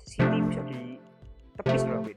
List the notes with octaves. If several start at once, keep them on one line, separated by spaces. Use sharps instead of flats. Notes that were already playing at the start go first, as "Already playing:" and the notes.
C3 F3 A3 D4
C3 F3 A3